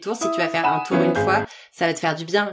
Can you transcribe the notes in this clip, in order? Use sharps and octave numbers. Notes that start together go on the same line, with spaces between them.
E4 D#6
F#5 G#5 B5 E7
E3 F3 B3 C#4
G#1 G#4 G6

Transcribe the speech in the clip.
tours, si tu vas faire un tour une fois, ça va te faire du bien,